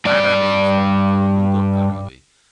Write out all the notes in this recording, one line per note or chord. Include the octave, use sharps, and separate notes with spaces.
G2 D5